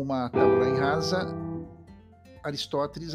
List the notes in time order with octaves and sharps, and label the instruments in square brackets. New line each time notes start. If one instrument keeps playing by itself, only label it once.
[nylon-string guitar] E2 G2 E3 G4 B4 G#5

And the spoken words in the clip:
uma tábula em rasa, Aristóteles